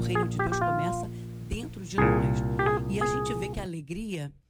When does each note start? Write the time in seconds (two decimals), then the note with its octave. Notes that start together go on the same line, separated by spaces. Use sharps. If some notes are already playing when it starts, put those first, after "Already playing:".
Already playing: A#1 A#2
0.15 G#4
0.39 G4
0.52 G4
0.61 F4
1.98 C2 A#2 G#4
2.59 G4
2.66 G#4
3.01 G#4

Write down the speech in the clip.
reino de Deus começa dentro de nós. E a gente vê que a alegria,